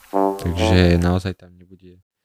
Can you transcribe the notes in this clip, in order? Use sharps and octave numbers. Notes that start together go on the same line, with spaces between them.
G2
A2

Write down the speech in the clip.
takže naozaj tam nebude